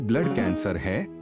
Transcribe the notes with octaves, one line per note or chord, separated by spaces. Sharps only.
G#3
C#3
F#3
A#3
D#4